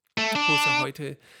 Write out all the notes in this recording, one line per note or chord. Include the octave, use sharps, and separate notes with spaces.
A3
D4